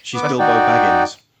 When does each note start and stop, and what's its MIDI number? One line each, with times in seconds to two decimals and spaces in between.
0.14 0.31 59
0.14 0.31 86
0.39 1.03 63
0.39 1.03 66
0.39 1.03 74
0.39 1.03 79